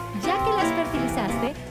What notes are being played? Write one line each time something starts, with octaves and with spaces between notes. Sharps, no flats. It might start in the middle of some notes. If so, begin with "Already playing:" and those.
Already playing: F4
C4 G4 A#4
A#3 E4 A#4 C#5
C3 E3 A#3
C3 E3 A#3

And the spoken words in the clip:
ya que las fertilizaste,